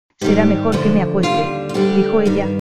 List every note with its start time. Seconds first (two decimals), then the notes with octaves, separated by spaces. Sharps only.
0.21 G#2 D#3 G3 G4
0.72 D2 D3 F3
1.23 D#2 D3 G3 F4
1.69 F4
1.74 D2 D3 G3 G4
2.25 G2 D#3 G3